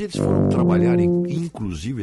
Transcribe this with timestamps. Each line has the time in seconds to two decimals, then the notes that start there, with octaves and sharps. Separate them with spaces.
0.16 G1
0.55 F3